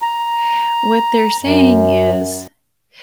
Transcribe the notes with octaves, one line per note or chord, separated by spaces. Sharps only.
A#5
F#2